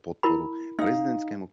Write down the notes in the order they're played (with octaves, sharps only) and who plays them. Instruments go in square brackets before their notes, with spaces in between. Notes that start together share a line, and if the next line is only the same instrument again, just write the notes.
[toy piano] E4 A#4 B5
[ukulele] D#4 F5